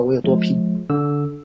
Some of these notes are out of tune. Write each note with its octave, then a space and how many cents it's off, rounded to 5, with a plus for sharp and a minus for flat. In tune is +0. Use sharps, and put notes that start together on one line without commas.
F3 +25 G#3 +40
D3 -15 E6 +0